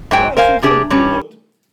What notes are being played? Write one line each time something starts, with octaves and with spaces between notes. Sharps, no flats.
G#2 F#3 G5 G#5
A#4 C5 F5 G#5
C3 D4 G4 G#4
G2 G3 C#4